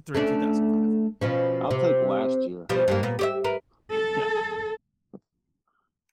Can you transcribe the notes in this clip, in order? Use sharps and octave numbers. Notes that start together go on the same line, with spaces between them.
A3 C#4 D4
B2 F3 C#4
C3
B2 F3 G3
G2 G3 A#3
A#2 B3
G4 C#5 E5
A#4 B4
A4